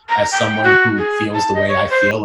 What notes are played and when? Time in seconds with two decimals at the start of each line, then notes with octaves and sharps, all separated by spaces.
0.09 A#5
0.32 G5
0.64 F#4
0.98 G#4
1.33 A5
1.54 D#5
1.68 C#5
1.90 C5